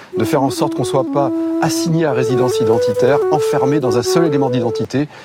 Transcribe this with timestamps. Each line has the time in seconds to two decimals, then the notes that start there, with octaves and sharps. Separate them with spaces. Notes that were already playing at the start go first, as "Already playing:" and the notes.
0.13 F#4
0.24 E4
0.35 C#4
0.49 F#4
0.56 E4
0.78 F#4
1.00 E4
1.07 C#4
1.16 E4
2.09 A4
2.30 F#4
2.51 A4
2.73 B4
2.95 B4
3.08 A4
3.22 F#4
3.35 A4
3.82 F#4
4.04 F#4
4.26 A4
4.47 B4
4.69 A4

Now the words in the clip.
de faire en sorte qu'on ne soit pas assigné à résidence identitaire, enfermé dans un seul élément d'identité.